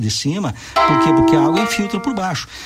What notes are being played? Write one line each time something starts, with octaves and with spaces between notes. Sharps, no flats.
E4 G4 A#5 C6
A#3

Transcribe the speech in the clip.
de cima, por quê? Porque a água infiltra por baixo.